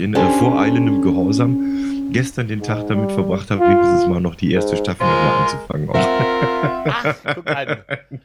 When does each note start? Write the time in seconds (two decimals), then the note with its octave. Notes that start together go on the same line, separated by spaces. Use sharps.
0.15 C#4 D4 G4 A4 C5
2.60 G#2
2.93 G3
3.60 F4
4.55 G#2
5.00 F3 G#3 F4 A#4
5.94 C4 F4 A#4 E5 F#5